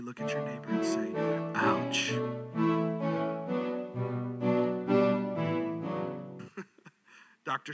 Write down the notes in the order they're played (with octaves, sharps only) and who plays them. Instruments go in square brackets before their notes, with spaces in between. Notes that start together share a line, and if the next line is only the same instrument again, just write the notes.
[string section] D3 A3 D4
F#3 A3 E4
E3 A3 D4
B2 G3 C#4 E4
B2 A3 D4
E3 A3 E4
E3 A3 C#4
F#3 B3 D4
B2 G3 B3
B2 F#3 B3 D4
B2 G3 D4
A2 E3 B3 E4
C#3 F#3 B3 D4